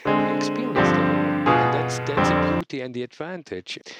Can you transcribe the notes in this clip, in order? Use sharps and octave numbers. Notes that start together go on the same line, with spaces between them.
D3 G#3 C4
G2 D3 F3 C4 G4
B2 B3 F4 G#4
F2 D3 G3 C4